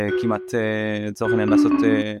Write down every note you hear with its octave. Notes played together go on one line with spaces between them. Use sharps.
F#4
F#4
D4
C#4